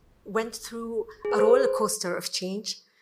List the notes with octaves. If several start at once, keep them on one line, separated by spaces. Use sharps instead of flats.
G#4
B4
C5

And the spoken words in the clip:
went through a roller coaster of change.